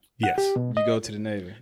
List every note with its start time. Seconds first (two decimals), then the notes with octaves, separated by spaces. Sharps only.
0.23 F#5
0.38 G4
0.56 B2
0.77 D#5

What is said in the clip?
yes, you go to the Navy.